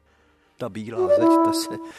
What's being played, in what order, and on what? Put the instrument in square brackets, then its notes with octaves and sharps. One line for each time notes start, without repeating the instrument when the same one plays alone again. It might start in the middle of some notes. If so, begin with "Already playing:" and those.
[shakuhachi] F#4
D5
E4